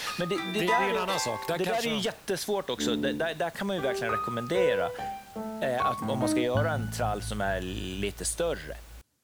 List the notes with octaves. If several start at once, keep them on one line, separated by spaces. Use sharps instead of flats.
D#6
E4 G4
E5 A5 B5 D#6
G4 C5 C#5 A5
D2
G4
D#6
B4
G5
A3
C#6
A2
D#4
A1 F#6